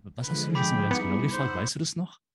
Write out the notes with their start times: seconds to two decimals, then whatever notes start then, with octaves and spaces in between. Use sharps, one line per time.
0.23 D3 F3 G#3 B4
0.55 G#4 G5 B5 D6 B6
0.91 G3 B3 D#4 E4 G#4 C#7
1.31 D#4 C5 F#5 E6 F#6